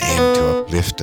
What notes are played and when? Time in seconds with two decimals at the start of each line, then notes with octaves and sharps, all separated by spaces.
0.02 F4
0.09 C4
0.17 B3